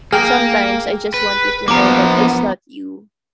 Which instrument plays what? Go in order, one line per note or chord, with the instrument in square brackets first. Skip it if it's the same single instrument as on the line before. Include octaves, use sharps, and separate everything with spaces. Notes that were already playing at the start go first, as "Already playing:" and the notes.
[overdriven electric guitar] A#3 A#4 [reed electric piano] G#4 G5 [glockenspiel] F6
[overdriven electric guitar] B4
[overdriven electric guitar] F3 A#3 [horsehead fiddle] B3 [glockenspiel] A#5 D6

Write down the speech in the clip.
sometimes I just want you to know that it's not you.